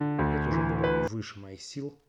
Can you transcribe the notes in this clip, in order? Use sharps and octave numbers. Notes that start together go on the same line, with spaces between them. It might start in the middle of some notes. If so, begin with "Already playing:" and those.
Already playing: D3
D2
E3
B4